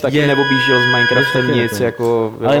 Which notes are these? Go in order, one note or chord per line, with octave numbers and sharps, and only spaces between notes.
B4 G#6